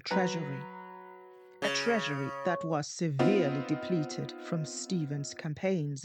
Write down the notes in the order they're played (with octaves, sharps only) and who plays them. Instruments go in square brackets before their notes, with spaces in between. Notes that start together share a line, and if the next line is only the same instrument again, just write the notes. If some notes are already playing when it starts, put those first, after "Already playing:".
[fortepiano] F#3 B4 A#5
[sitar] C#3
[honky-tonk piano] B3 C4 D#4 F4